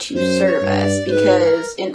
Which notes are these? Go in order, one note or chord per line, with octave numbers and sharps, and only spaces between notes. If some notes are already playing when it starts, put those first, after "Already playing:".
F#2 C5
C#5
G2
D5
G#2 B4 C5
B4
A#4